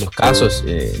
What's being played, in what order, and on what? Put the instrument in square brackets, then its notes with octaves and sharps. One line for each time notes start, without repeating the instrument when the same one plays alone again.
[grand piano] G2 C5